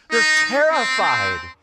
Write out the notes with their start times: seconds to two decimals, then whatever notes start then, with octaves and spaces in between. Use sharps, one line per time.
0.11 D#4
0.71 C4
1.01 C4